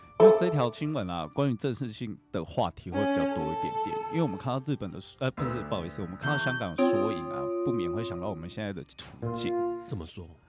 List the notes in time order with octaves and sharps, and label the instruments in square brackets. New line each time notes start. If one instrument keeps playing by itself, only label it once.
[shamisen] A4 E5
[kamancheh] C#4
A4
[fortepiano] D2 B3 E6
[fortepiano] E2 C#6 [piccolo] G6
[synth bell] C4 F4 C#5 C6 D#6 D7
[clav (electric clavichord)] A#2 [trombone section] F4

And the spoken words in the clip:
因为这条新闻啊，关于正式性的话题会比较多一点点。因为我们看到日本的，呃，不是，不好意思，我们看到香港的缩影啊，不免会想到我们现在的处境。怎么说？